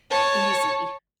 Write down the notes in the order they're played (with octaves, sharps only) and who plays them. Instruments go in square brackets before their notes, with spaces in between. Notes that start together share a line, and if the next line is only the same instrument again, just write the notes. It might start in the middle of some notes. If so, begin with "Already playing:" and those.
[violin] C#5 A5